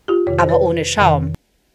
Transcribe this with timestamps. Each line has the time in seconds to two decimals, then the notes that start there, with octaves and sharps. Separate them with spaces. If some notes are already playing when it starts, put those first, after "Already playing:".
0.08 F4 G4
0.27 F2 C3 D#3 C#5
0.38 C5
0.49 B4 C#5
0.98 F2 C3 D#3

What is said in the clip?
aber ohne Schaum.